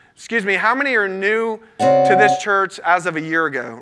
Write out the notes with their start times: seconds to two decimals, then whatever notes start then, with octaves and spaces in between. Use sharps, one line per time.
1.79 C#3 C4 F#4 D5 F#5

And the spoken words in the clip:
Excuse me, how many are new to this church as of a year ago?